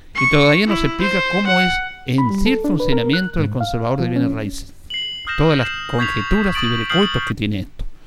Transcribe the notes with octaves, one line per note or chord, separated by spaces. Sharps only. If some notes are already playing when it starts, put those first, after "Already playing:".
C#6
E4
C5
F#5
B5
G3
A4
D4
B4
A#4
F#6
G#2
F5
F3
C#4
C7 F#7
D#6 F6 G6 A#6 E7
C7 E7
C#6 G6 G#6 B6 C7 F7
C#6 D#6 A6 D7 F#7
D#6 F6 G6 C7 F#7